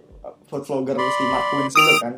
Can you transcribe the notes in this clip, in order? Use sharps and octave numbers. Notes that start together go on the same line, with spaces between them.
D5 B5 C6
D#3 D#6 E6 D7 F7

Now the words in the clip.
food vlogger si Mark Wins itu kan.